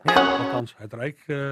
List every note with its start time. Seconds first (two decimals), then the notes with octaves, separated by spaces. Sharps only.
0.08 G#4
0.16 C#4 F#4